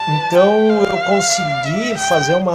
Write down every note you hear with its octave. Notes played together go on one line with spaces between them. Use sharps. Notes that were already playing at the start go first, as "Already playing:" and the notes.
Already playing: A5
G5
F5
E5
G5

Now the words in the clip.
Então eu consegui fazer uma